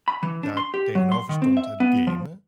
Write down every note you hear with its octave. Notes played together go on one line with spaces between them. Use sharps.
B5
E3
D4
C6
G4
F#3
C6
D#3
C4
E5
B3
F3